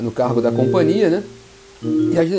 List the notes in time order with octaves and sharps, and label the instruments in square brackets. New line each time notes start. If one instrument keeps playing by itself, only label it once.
[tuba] A#2
[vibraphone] G4
[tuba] A#2 [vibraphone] D#4
[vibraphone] F4